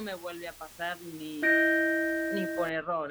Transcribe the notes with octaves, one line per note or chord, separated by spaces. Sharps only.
E4 D#5 G6 A#6 D7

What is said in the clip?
me vuelve a pasar ni, ni por error,